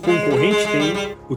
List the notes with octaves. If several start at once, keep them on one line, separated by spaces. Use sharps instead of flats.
G3
G#3
G3
G#3
G#3
G#3
G3
G3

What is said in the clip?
concorrente tem, o